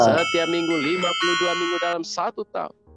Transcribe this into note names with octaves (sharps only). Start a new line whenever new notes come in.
F6
E6 C#7 E7 G7
C7
E6 G7
C#6 F#6 A#6 F7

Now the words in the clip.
Setiap minggu 52 minggu dalam satu tahun.